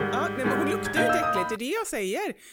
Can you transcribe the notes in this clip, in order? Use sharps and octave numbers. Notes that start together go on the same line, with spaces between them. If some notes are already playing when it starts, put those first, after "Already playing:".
Already playing: G#2 D#3 G3 G6
G#2 D#3 G3
G#6
A#2 A#3 D#4 G6
E6
D#6
B5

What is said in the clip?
Ja, nej, men hon luktar ju inte äckligt, det är det jag säger.